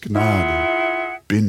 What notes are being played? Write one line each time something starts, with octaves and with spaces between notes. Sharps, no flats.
E4 F4 G#4 E5 F#5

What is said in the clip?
Gnade bin